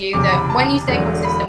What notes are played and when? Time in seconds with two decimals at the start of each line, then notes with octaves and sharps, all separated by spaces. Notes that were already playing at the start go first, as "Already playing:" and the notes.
0.13 F#1 E2 C3 D6
0.32 B5
0.50 A5
0.88 E1 E2 D3 F#3
1.25 B5